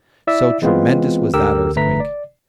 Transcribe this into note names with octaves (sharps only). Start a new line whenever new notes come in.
E4 D5 E5 E6
E3 G#3 B3 C4 F4 B4
D2 D3 G4 A#4 E6
G1 D3 A3 B4 A#5 B6
D5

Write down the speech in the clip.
So tremendous was that earthquake.